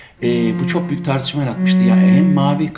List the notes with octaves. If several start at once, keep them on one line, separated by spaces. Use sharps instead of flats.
F3
F#3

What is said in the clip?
e, bu çok büyük tartışma yaratmıştı. Ya hem mavi